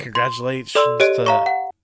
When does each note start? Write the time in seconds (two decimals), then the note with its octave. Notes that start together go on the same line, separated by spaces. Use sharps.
0.15 C6
0.75 A4 D5 C6 E6
1.00 G4 C#5 D#5 D7
1.26 F5 A#5 C#6
1.46 F#5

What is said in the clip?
congratulations to